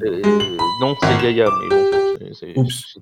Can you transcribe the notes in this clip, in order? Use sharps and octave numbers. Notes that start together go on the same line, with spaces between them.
G#3
F#7
B5
G#1
E7
D6
G4
G4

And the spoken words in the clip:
euh, non, c'est Yaya, mais bon. C Oups.